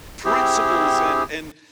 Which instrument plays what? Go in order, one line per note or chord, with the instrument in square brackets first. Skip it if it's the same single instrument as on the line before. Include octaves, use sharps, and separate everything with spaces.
[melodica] C4 E4 G4 G#4